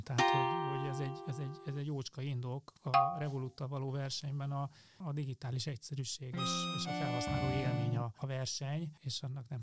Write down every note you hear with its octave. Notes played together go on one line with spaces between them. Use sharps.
F4 G4 A#5
F5 G5 C#6 D#6
F3 C4 D#6
D4 F#5
C#2 F#2 A#2
C#3 E3 A3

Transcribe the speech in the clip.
Tehát, hogy, hogy ez, egy, ez, egy, ez egy jócska indok a Revoluttal való versenyben a, a digitális egyszerűség és, és a felhasználó élmény a, a verseny, és annak nem